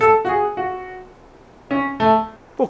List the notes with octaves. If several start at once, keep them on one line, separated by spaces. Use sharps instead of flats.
A4
F#4
G#4
F#4
C#4
A3